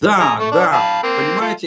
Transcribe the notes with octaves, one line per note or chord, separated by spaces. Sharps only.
G#5 A#5 D#6
A3 C#6
D4
F5 A5 B5
A#3 C4
F4 A4